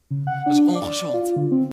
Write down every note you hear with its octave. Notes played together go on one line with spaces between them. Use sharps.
C#3
F#5
D4
D5
F4
D3
C4